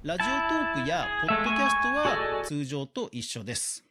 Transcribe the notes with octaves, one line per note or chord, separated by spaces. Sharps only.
E4 A5
G#4
G#3 A3 E5
G#5 C#6
F#4 G#4 A4 D5 D#5